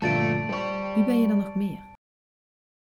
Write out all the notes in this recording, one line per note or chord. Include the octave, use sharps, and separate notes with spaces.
G1 A#2 F3 A3 A5 A6 D7
G3 C5 D5 C#6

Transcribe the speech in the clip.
wie ben je dan nog meer?